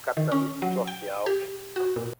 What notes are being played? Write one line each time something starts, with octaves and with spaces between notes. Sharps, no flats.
D#3
C#4
F#3
G5
G4
F#4
A#2